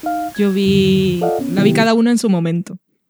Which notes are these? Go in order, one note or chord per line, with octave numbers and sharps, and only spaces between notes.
D#4 F5
G#6
F2 G#2 D3 D#3 F#3
F4 A4 D5 D#5 F5 F#5
B3 C#4
C3 D#3 F#3 B3 E4 G4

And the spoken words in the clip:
Yo vi. La vi cada una en su momento.